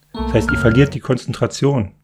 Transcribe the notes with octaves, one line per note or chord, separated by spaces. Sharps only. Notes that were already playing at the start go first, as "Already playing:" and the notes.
B1 A3 A#3
C#2 F#2 F6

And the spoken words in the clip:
Das heißt, ihr verliert die Konzentration,